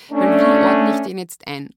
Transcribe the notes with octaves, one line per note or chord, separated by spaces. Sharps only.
A3 C#4 D4